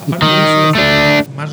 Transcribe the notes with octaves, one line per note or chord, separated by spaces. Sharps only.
D#3
A3 D4